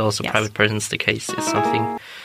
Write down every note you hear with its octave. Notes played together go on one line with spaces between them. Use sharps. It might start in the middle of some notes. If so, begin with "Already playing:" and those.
F#4
D#4
E4
G#4
A#3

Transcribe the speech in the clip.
also yes. private persons, the case is something